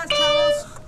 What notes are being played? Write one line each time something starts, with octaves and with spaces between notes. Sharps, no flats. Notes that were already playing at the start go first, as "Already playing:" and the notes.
D5